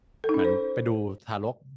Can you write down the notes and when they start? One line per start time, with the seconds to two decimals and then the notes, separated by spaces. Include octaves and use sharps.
0.24 A4
0.29 D#4
0.34 C#4
0.39 A4
0.45 C5